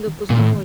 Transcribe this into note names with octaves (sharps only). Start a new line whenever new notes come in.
A#2
A2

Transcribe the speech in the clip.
da poznamo